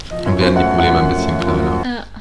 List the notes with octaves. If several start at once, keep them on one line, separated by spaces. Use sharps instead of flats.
F3 D#5
F#2 C#5
F#2 C5
A3 F#5
F3
F#5
F#2
F#2
A3
F3
F#2